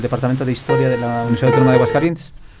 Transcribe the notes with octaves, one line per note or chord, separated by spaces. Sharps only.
A#4
A#4
A4
A#4